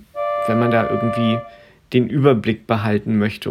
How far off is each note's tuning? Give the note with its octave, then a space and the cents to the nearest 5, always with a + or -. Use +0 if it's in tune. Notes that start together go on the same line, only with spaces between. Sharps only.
D5 +0 F5 -20